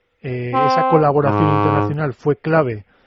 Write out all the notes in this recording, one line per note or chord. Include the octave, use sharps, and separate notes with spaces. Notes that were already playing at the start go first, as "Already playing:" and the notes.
C4
G#2